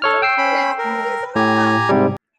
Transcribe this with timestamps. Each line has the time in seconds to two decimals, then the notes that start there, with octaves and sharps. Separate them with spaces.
0.02 A4 C#5 F6
0.22 G5 E6 C7
0.38 C#4 B5
0.78 A#4
1.36 A2 G4 G#5 A#5
1.89 G#2 C3 G3